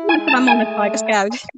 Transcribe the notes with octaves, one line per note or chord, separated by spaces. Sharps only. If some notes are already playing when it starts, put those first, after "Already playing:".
Already playing: E4
G#3 G#5
A5
A3 G#5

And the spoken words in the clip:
on monessa paikassa käyty.